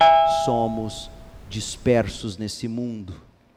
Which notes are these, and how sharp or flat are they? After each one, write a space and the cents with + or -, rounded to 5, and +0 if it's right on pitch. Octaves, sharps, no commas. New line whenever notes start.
E5 +0 G#5 -30